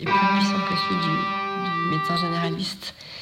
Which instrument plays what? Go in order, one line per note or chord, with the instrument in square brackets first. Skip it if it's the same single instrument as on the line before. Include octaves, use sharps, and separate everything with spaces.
[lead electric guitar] G4 B5